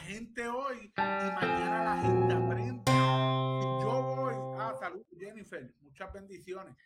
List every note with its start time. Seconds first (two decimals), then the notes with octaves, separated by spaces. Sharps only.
0.98 G3 G#5 A5
1.42 F3 C4 A4
2.02 D#1 F#3
2.87 C3 C4